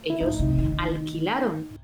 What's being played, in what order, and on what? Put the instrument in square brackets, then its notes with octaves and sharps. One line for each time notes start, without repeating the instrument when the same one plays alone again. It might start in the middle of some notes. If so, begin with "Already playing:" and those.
[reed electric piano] E4
[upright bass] A2 [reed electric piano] D#4
[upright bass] C3
D#3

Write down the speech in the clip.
Ellos alquilaron